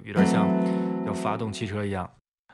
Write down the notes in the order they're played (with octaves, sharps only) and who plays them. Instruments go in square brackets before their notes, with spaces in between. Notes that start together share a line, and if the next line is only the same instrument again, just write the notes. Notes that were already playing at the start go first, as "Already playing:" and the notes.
[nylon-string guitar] E3 F#3 A3 C4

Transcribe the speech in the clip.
有点像要发动汽车一样。